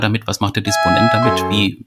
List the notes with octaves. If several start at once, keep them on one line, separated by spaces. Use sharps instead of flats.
E5 G#5
F#2 A4 C6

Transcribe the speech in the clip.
damit, was macht der Disponent damit, wie